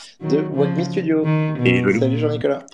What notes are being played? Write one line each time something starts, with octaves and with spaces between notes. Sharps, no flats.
D#3 F#3
C#3 F3
D#3
B2
A#2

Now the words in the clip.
de Wagmi Studio. Hello, Salut Jean-Nicolas.